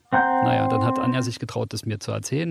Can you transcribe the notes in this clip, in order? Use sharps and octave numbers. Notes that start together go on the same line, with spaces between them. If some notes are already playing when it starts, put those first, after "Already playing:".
C4 F#5 A#5 G6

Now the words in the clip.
Naja, dann hat Anja sich getraut, das mir zu erzählen.